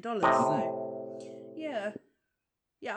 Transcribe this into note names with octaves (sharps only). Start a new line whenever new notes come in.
A2 C3 D#5